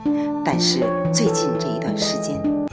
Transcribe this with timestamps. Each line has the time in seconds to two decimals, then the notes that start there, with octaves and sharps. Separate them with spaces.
0.06 D4
0.53 F3
0.82 C#5
1.05 E3
1.26 A4
1.55 E4
1.88 G#3
2.02 D#5
2.44 D4